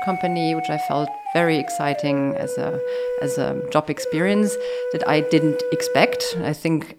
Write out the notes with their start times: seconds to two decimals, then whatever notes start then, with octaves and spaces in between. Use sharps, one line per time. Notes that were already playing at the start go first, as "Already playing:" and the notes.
Already playing: F#5
0.88 F5
1.07 G#5
1.26 G5
1.46 F#5
1.65 F5
1.95 D5
2.04 C#5
2.42 B4
3.97 C5
4.05 B4
4.12 A#4
4.20 B4
6.30 A#4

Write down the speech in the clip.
company, which I felt very exciting as a as a job experience that I didn't expect. I think